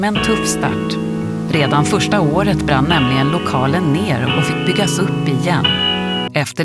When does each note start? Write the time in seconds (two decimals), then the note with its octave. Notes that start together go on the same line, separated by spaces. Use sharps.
0.16 E3 A3 D#4 F#4 C#5
1.53 D#3 G#3 B3 F#4
2.90 G#3 B3 D#4 F#4 C#5
4.27 C#3 E3 B3 F#4 A4
5.65 F#3 B3 E4 G#4 B4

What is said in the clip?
med en tuff start. Redan första året brann nämligen lokalen ner och fick byggas upp igen. Efter